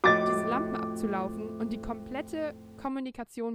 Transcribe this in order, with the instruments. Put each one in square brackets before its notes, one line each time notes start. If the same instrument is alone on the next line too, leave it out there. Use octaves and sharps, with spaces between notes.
[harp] F2 A2 [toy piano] F#4 D#5 [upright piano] D6 A6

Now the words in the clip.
diese Lampen abzulaufen und die komplette Kommunikation